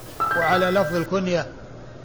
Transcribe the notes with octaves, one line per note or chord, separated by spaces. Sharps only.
E6
G6
B6
E6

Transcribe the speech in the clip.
وعلى لفظ الكنية